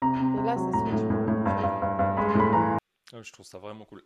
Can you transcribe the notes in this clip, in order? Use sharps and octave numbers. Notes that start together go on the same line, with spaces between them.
C3 A#5
C3
C3
F#3
A2 A#5
A2
A2
A2
G2
G2
G2
G2
G#3 B5
C6
A2 B5
E3 A#5